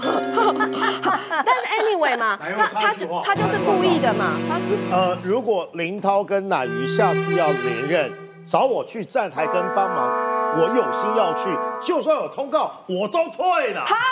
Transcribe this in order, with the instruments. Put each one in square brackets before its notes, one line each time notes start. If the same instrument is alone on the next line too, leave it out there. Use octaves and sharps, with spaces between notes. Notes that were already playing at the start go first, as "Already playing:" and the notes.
[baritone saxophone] C3 [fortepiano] C#4 F4 [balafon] C5
[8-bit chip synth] A#2 E3 F#3
[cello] E3 [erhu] G4
[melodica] A3 B3